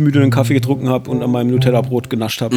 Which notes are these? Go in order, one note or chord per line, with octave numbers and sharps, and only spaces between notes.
A#2
C3
D3
C3